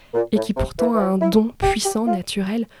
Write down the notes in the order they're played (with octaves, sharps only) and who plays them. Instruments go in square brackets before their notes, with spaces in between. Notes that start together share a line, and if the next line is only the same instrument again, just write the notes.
[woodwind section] A#2
A2
C3
E3
E3
F3
E4
G4
G4
F4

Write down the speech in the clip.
et qui pourtant a un don puissant, naturel,